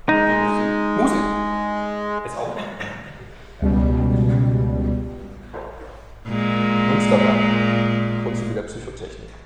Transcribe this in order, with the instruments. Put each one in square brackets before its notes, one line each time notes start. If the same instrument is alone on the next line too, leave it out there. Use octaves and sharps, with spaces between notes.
[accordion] G#3 [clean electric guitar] D#4
[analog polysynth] C#2 B2 G3
[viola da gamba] A#2 G#3